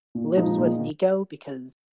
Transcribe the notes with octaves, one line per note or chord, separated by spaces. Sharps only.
A#2
F3 G#3 D#4
A#2